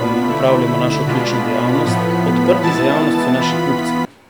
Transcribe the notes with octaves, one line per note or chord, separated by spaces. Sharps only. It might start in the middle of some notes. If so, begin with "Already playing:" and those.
Already playing: B2 B3 D4 F4 B5 B6
D3 A3 E4
B2 G#3 D4 F4
A2 F3 B3
E3 G#3 B3 E4 A5 A6
E3 B3 F4 B5 B6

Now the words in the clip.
upravljamo našo ključno dejavnost. Odprti za javnost so naši kupci.